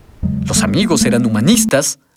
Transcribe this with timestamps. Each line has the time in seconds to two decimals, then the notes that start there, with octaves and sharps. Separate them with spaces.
0.23 E2 C#3 F#3 G#3
0.56 G3 A3
0.72 B3
0.82 A#3
0.91 A3
1.01 G#3 A#3
1.54 A3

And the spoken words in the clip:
Los amigos eran humanistas,